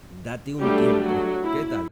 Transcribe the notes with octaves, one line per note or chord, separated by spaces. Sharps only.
F#3 G3 A3 D4 G4
F#3 F#4
E4